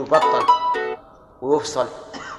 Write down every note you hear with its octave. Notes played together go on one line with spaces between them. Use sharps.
A5
B3 F#4 A4 F#5 B5
C#6
B5 E6
B3 F#4 A4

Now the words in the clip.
يبطل ويفصل